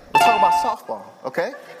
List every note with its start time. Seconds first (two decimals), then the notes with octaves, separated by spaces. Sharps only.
0.15 A5
0.21 F5
0.26 A5